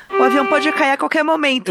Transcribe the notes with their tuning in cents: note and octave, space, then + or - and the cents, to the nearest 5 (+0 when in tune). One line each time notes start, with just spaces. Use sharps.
G4 -5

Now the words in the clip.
O avião pode cair a qualquer momento.